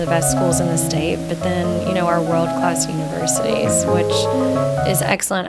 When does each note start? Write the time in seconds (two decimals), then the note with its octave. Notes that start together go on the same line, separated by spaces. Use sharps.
0.07 C#3 C#5 E5
0.22 D#5 F#5
0.29 C4
0.37 E5 G#5
0.51 D#2 D#5 F#5
0.74 E3
0.97 E3
1.19 C#4
1.41 F#2 C#5 E5
1.64 A3 C5 D#5
1.86 E3 C#5 E5
2.08 D#4 C#5 E5
2.27 F#5
2.31 C3 E5 G#5
2.46 E5 G#5
2.54 C4
2.61 E5 G#5
2.76 D#3
2.98 C#4
3.21 C3 D#5 F#5
3.36 C#5 E5
3.44 A3
3.51 C5 D#5
3.65 E3 C5 D#5
3.88 G#2 G#4 C5
4.10 G#2 A4 C#5
4.25 A4 C#5
4.33 C4
4.40 C5 D#5
4.55 C#3 C#5 E5
4.77 D#2 D#5 F#5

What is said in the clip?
the best schools in the state, but then, you know, our world-class universities, Mm-hmm. which is excellent